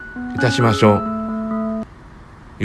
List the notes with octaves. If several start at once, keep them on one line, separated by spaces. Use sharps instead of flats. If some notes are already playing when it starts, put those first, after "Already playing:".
Already playing: F#6
B3
C#4 F#6
G#4 E6
A3 E6
A3
A3
A3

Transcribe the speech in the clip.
いたしましょう。